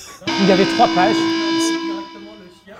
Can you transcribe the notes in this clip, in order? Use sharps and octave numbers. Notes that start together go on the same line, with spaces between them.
E4 A#5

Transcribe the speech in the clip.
Où il y avait trois pages. Il envoie directement le chien.